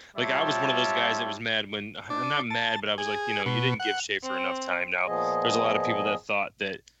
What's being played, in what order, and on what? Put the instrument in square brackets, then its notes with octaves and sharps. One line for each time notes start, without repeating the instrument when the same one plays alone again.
[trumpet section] G3 C4 F4 C#5 E5 A5
[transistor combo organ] D4
A5
G#4
B2
F#5
[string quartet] C4
[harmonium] A#2 F3 B3 G#4 D#5